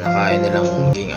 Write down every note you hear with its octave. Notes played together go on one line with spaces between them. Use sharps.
F3 F5
F3
F3
C#3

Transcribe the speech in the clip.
na kaya nilang maging